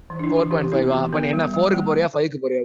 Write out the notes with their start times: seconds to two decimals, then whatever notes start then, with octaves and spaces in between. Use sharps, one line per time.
0.10 E3
0.19 D4
0.24 E4
0.30 E3
0.37 F#4
0.51 E3 G4
0.72 B3 E4
0.92 E3 F#4
1.12 B3 A#4
1.33 G3
1.54 G3
1.74 A#3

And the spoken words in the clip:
ஃபோர் பாயிண்ட் ஃபைவ் அப்ப நீ என்ன ஃபோருக்கு போறியா ஃபைவ்க்கு போறியா?